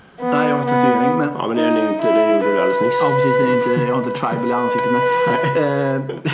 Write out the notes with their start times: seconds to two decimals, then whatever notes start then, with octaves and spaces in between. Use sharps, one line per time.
0.20 B3
0.65 B3
1.56 D#4
2.02 E4
2.47 B4
4.28 B4